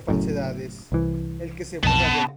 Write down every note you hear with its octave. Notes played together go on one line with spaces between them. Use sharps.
F#1 F#2 A2
C2 E3
B1 F2 B3 A5